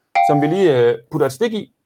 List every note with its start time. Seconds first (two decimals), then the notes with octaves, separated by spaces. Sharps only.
0.15 F5 G5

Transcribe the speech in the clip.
som vi lige øh, putter et stik i.